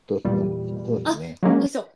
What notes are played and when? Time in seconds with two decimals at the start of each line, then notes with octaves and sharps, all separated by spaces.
0.25 E2 A#2 G3
1.43 F#3 G#3 A#3 C#4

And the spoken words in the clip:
そうですね。嘘。